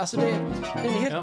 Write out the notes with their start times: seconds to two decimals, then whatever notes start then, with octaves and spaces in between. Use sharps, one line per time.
0.16 E3 G#3 C4 C#4 D#4 C#5
0.31 E3 A#3 C4 C#4
0.48 G1 B2 G3 F4
0.62 C#5 D#5 E5 F#5 A#5 D6
0.74 A#2 D#3 C4 F4 F#5 D7
0.87 F#3 A4 B4 A5 C#6 A6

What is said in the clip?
Alltså det, den är helt Ja.